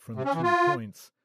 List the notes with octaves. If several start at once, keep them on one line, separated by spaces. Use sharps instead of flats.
C3
C#4
E3
F4